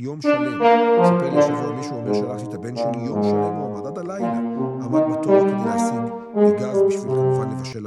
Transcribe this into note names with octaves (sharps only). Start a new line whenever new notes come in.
D4
A#3
F3
D3
G#2
A#2
G#2
A#2
C3
D#3
G3
A#3
G#3
G3
C3